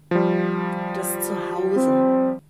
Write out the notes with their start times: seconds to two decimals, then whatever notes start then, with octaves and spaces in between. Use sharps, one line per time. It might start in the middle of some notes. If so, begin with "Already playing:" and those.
0.11 F3 G3
1.76 C4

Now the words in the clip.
das Zuhause